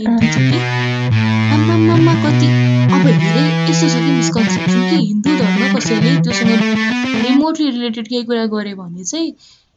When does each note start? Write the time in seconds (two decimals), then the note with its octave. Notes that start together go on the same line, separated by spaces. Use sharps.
0.22 D#3
0.37 C3
0.52 B2
1.11 A2
1.94 B2
2.00 C3
2.15 A2
2.30 B2
2.89 F#3
3.04 E3
3.19 E3
4.38 G3
4.47 F#3
4.58 E3
4.68 F#3
5.26 F#3
5.41 F#3
5.56 G3
5.86 E3
6.01 E3
6.31 G3
6.45 G3
6.60 A3
6.75 A3
6.90 B3
7.05 C4
7.14 A3
7.19 B3